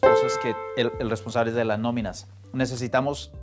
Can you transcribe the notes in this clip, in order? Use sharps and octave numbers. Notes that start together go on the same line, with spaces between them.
A4 C5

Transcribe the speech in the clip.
cosas que el, responsable de las nóminas. Necesitamos